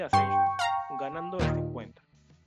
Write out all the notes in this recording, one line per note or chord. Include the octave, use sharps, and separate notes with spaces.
G2 G5 C6 C#6
F5 A#5
D#2 A#2 D#3